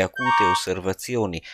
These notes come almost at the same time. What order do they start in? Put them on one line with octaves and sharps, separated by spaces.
G6 C#6 A#5 D6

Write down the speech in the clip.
acute osservazioni